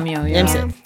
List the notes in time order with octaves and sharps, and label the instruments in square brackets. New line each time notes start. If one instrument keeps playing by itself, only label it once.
[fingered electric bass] E2